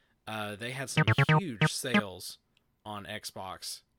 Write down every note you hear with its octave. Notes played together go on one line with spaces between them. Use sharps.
D#3
A2
C#3
D#3
D#3
G#3